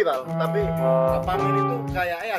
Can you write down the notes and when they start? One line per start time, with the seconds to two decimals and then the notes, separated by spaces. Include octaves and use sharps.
0.23 E3
0.79 C3
1.34 C#3 G4